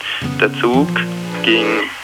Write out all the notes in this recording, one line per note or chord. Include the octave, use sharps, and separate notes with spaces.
C#3 B3
A#2 F3
D4 G#4 B4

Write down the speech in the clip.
Der Zug ging